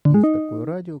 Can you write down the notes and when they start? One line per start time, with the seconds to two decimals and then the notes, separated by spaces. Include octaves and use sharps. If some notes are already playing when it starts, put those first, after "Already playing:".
0.05 D3
0.14 G#3
0.24 D#4